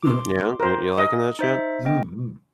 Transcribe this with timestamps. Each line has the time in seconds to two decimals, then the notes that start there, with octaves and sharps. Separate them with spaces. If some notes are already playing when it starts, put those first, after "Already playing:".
0.03 C6 D6
0.60 A#4 C5
0.98 D#5
1.39 D#4 C5 E5
1.85 B3 D#5 G5